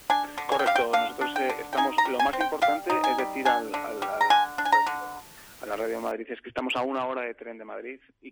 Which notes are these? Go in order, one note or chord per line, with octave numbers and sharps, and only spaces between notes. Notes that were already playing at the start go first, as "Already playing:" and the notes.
D4 G#5
D3
G#5
G5
G3 F5
G5
D3 F5
D4
G5
D3
G5
D#4 G#5
A#5
G3
G#5
C4
G5
G3 F5
D#4
G#5
G3
D4 G#5
D3
G3
A#5
D3 G#5
D4
G#5
A#5
D3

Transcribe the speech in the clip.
Correcto, nosotros eh, estamos, lo más importante es decir al, al- al radio, la radio de Madrid es que estamos a una hora de tren de Madrid y